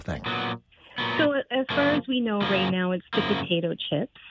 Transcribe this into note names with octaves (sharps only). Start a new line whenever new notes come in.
A#2 F#3 B3
A#2 F#3 B3
F#2 C#3 F3 A#3
F#2 C#3 F3 A#3
F#2 C#3 F3 A#3